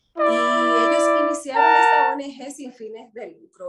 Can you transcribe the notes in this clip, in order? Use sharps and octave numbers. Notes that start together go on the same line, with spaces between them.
E4 D5
A#4 F#5 A5 A#5